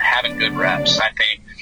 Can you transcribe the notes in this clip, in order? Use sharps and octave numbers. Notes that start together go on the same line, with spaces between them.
D2 C#3 F#3 B3 D4 D5
D5